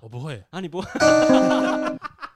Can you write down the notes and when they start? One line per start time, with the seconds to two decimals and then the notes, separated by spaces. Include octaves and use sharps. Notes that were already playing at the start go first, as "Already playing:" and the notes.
1.00 D4 D#4 F#5
1.29 C4